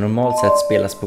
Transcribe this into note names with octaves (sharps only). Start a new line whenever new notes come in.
A5
D#5
C6
D5